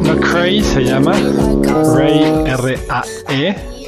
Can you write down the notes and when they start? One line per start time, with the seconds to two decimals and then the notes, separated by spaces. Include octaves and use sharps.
0.02 C#2
1.75 D#3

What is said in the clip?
McRae se llama Ray R-A-E